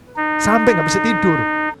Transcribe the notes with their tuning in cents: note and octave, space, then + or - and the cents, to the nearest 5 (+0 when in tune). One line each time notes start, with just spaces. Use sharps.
D#4 -25